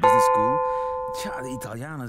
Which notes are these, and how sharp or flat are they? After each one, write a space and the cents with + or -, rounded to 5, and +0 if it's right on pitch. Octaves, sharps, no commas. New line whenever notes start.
C5 -45 A5 +0 C6 -30